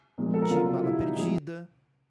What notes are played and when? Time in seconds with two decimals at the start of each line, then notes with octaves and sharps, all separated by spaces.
0.18 A#2 F3 G#3
0.34 A4
0.42 A#4
0.50 C#3 F#3 F4
0.83 B2 G3 E4
1.00 D#4
1.16 A2 F3 G#3 G#4